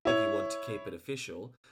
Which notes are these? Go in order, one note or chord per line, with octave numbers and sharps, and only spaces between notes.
E4 C#5